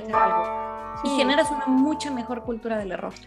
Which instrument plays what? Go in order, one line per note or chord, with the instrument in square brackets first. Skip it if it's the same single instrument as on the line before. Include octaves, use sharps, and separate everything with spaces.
[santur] A3 D5 B5 E6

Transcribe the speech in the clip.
hacer algo. y generas una mucha mejor cultura del error.